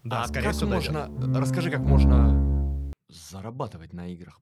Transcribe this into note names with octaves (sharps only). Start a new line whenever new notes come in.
D2
C3
C#2